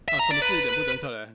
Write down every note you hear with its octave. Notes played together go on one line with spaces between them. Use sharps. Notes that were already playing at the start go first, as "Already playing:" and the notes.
E5
A#5
D5
B4